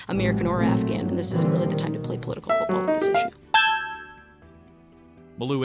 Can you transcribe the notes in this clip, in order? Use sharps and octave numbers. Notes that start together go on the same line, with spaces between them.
A1 A2 C3 E3 F#3 G#3
A#2 F#3 A3 C4
G2 F#3
A#2 D3 E3 F3 G3 C4
D#3
B2
E5
F#3
D#4
G4
F5
A5 E6 G6 G#6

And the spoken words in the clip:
American or Afghan, and this isn't really the time to play political football with this issue. Malou